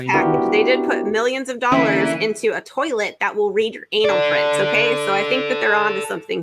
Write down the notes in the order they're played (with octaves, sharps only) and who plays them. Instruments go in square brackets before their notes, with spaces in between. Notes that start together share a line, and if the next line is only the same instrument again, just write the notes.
[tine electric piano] B3 D4 E4 F#4 G4 A#4
[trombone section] D3 A#3 [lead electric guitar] E3 [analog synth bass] C#4 [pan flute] E5
[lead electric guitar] A4 D5